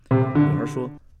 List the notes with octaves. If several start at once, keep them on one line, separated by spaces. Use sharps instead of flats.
C3
D3